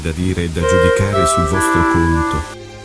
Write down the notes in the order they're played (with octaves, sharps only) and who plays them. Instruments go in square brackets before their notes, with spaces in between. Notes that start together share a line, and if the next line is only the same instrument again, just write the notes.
[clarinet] A#4 [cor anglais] C5
[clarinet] G4 [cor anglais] E5
[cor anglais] D4 [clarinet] E4
[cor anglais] D4